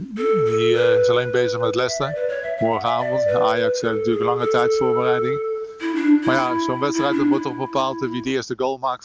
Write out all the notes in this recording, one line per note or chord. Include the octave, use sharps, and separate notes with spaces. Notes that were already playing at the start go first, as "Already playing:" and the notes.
A4
A4
B4
E5
D5
B4
C#5
E5
E5
F#5
E5
D5
B4
B4
B4
A4
G#4
A4
E4
D4
E4
E4
D4
E4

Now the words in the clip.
die, is alleen bezig met Leicester. Morgenavond. Ajax heeft natuurlijk lange tijd voorbereiding. Maar ja, zo'n wedstrijd dat wordt toch bepaald wie de eerste goal maakt.